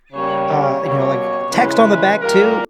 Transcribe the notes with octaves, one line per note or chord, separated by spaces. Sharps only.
C#3 G3 A#3 C#5
C#5
B2 G3 A#3 C#5
C#3 E3 G#3 B4
A#2 G3 A#3 A#4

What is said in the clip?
uh, you know, like text on the back too.